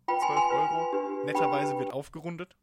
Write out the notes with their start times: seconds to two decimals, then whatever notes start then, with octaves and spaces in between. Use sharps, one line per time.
0.08 F4 B4 G5 B5
0.22 G#5 C6
0.37 G#5 C6
0.50 F4 B4
0.92 D4 G4 B4
1.34 D4 G4 B4 G5 B5